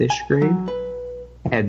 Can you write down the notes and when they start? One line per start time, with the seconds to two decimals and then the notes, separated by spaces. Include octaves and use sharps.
0.10 G#5
0.42 F#3
0.68 B4